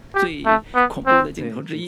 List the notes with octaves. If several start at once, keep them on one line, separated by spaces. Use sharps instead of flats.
G4
A3
B3
C4